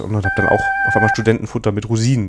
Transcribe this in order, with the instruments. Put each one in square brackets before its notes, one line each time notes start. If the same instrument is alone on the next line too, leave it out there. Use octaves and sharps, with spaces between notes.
[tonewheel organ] G5